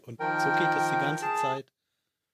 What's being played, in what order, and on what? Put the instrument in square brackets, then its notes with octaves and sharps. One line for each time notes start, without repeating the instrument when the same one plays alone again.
[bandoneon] D#3 F3 A#4 G5
G#4 A5